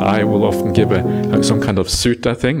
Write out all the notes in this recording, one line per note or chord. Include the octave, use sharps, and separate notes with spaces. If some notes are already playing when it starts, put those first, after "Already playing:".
Already playing: E3 G3
C4
F4
B2
G#3
C#4